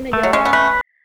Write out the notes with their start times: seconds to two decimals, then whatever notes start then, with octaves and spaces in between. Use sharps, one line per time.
0.13 A3
0.23 F#3
0.33 G#3 C#4
0.45 B3
0.53 A3 B4